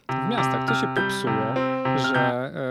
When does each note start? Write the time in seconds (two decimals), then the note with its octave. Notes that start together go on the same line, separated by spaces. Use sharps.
0.09 C3
0.37 C3 D6
0.68 C3 F6
0.96 G3 G6
1.27 C3
1.56 C4
1.85 C3
2.04 F6
2.15 C3 G6